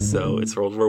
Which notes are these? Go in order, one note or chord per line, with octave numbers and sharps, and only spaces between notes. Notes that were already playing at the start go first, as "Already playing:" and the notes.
G#2
D3
A2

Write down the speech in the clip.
so it's World War